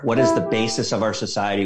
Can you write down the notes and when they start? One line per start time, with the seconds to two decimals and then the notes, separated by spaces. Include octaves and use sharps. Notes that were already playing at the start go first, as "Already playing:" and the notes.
0.16 E4
0.44 G4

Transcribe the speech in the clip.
What is the basis of our society?